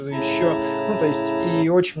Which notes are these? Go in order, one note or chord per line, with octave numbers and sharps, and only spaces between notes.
A2 C#3 E4 A5 A#5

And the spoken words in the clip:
что-то еще. Ну, то есть, и очень